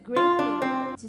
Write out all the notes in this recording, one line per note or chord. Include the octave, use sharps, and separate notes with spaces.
F4
D4
C4